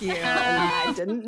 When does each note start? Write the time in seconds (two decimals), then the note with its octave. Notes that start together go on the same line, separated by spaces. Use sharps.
0.25 B3
0.57 F3
0.70 B4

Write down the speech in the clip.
you. And I didn't